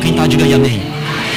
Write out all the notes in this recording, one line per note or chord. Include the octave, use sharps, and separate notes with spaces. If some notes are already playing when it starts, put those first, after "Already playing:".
Already playing: E1 E2 B2
E4
G#4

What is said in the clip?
Quem está, diga aí amém.